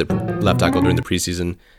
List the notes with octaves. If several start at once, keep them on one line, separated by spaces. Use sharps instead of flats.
A2 F#3
F3
B2 F#3
C4
C#4
B2 D4